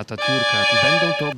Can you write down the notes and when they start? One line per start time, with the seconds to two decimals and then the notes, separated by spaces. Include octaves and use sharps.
0.19 D5 G#5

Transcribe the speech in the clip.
Atatürka. Będą to